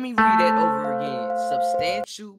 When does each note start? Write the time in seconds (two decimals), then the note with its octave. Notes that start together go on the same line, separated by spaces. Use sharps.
0.18 A3 A5
0.40 C5
0.63 C5
0.84 F5
1.07 C5
1.30 F5
1.52 F5
1.74 C5